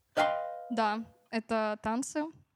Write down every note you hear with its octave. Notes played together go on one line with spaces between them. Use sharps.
B4 D#5 F5 G5 A#5 C6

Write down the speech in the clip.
Да, это танцы.